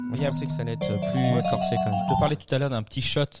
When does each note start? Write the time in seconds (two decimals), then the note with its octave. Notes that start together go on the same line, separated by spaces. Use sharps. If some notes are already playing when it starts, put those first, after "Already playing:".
Already playing: B3
0.19 D#3
0.50 D#3
0.81 F#3 C5 D5
1.02 D5 E5
1.13 F#3 F#5
1.24 D#5 F5
1.45 F#3 D#5 F5
1.61 E5 F#5
1.76 F#3 E5 F#5
1.92 F5 G5
2.08 E3 G5 A5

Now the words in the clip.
Moi, je pensais que ça allait être plus corsé quand même. Je te parlais tout à l'heure d'un petit shot,